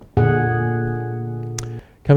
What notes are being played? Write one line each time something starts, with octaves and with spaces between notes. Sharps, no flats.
A#2 D3 G#4 F#5